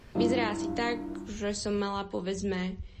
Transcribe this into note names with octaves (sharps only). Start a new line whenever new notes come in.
G2 F#3 E4 F4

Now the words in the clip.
vyzerá asi tak, že som mala povedzme